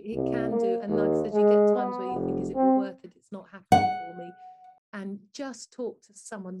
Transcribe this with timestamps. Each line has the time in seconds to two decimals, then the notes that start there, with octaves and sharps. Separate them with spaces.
0.13 C2
0.52 A#3
0.89 D#2
1.32 G#3
1.75 B3
2.11 F1
2.55 C4
3.72 F#5